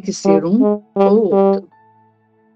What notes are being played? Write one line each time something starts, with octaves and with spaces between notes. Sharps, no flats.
G3
G#3
G3
G3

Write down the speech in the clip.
que ser um ou outro.